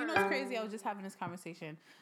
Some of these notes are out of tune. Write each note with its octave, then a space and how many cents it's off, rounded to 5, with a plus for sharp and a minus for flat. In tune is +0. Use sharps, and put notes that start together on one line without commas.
G3 -10 G#4 -25 G5 +15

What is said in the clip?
you know, it's crazy. I was just having this conversation